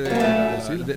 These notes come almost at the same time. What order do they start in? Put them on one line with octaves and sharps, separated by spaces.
F#3 A#3 C#3 A3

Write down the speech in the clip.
de, la, la de,